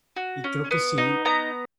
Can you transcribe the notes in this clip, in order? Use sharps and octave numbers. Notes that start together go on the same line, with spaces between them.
F#4
C#4
B3
D#4
B3 A#5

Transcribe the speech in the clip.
Y creo que sí,